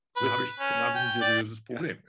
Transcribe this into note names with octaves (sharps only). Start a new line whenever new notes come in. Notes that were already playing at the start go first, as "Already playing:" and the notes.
B4
C#4
G5
D5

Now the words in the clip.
Dann habe ich, hab ich ein seriöses Problem ja.